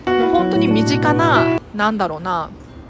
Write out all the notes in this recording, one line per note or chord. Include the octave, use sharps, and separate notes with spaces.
B3 F#4
E4
F#3
A2
D4
B2
B3
B2
E4 F#4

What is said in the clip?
もう本当に身近ななんだろうな